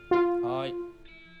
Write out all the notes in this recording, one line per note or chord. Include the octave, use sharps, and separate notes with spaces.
F4